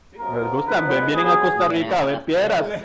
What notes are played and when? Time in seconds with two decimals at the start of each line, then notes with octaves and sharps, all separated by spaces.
0.18 F#2 F3 B3 A#4
0.67 A#2 F3 B3 B4
1.14 B2 F#3 B3 G#4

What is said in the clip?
Sí. Les gustan, vienen a Costa Rica a ver piedras.